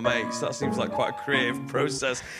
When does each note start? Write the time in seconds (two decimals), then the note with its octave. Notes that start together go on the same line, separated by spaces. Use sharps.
0.04 A#2 D5 D#5 B5 C#6 G#6
0.62 G2 A3 G#4
0.90 D5 G#5 A5
1.32 A#2 C#4 F4 C6 D7
1.49 C#3
1.75 C#3 G4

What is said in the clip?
mates. That seems like quite a creative process.